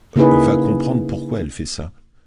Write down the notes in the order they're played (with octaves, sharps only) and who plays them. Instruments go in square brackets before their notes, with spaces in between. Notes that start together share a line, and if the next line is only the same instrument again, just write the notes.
[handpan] C#3 A#3 D#4 E4 G#4 B4